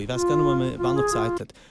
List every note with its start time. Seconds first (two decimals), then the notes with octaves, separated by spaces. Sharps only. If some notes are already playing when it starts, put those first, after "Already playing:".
0.12 F4
0.79 F4
0.96 G#4
1.12 F4